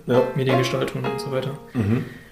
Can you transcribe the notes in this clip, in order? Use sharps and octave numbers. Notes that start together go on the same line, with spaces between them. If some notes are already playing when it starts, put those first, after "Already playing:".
A3 C5
G#3 C#4 E4 F4 F5
A#3 G#4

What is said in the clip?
Ja. Mediengestaltung und so weiter. Mhm.